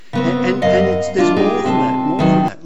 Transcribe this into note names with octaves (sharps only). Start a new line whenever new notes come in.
C#3 B3 C4
F#2 D#5 F5 F#5
D4 F4
D#4 G4 G#4
C3 C4 B4 A5
E2 D#3 F#3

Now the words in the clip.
And, and, and it's, there's more than that, more than that.